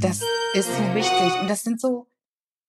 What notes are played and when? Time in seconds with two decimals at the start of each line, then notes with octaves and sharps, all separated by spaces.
0.22 A#4 G6
0.65 C3 F3 A#3
1.00 F#4 F#5 D#6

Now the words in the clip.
Das ist so wichtig und das sind so,